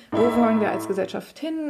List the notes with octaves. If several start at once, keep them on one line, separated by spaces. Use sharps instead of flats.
A2 D#4 E4 E5